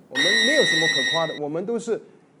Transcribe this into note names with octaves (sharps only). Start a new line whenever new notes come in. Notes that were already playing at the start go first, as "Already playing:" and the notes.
A#6 B6